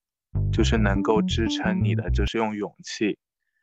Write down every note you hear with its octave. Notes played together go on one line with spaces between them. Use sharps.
G1
C2
A#1
D4
F#3
E1
D4
F#3
A2
B1